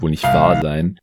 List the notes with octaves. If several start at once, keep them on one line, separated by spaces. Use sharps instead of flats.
C2 F5